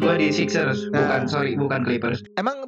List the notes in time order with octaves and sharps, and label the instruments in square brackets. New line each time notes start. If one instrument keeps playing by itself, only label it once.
[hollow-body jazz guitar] G#3 G4 C5